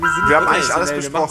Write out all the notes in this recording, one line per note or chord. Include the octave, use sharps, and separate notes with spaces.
B5 E6 F6 G6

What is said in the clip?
Wir, sind Wir haben eigentlich alles wir besprochen.